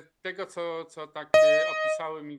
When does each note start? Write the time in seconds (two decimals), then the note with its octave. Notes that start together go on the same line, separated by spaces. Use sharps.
1.34 D#5